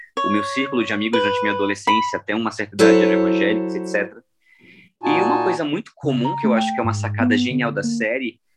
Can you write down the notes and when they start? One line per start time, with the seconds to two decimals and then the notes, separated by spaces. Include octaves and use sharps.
0.17 C#5
1.13 B4
1.87 B5
2.79 F#3 E4 A4 C5 C#5
5.03 A#2 D#4 F4 F#4 G#5 A5
6.03 C#3
6.25 A#5
6.44 A3
6.57 G5
6.84 G#2
7.20 B3
7.50 D3
7.83 A#3